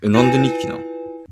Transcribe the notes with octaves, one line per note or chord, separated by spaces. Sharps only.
E4 F4 B4 G#5